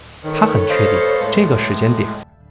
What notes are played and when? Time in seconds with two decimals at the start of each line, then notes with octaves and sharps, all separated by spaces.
0.24 D#3 A4 B4 C#5
0.69 C5 D#5 F5
1.20 A2 G#3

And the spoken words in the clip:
他很确定这个时间点儿，